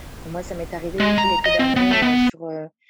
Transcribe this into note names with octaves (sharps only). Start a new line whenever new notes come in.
G#3
A#5
D#5
C4
B3
A3
B3